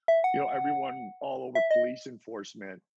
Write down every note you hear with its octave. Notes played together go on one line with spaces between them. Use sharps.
E5
F#5
E5
D#5